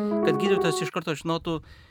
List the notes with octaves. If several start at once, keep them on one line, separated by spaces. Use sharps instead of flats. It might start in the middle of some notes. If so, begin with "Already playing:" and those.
Already playing: G#3
E4
F#4
F#4
G4
F#4